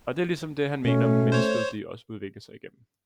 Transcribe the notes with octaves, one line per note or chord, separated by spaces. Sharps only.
B2 A3 C#4
C5 C#5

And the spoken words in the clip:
Og det er ligesom det, han mener, mennesket de også udvikler sig igennem.